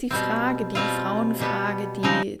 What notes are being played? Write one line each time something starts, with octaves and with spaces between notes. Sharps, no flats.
B2 G3 C4
B2 G3 C4 F4
B2 G3 B3
C#3 F3 G#3 C4 D#4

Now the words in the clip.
die Frage, die ich Frauen frage, die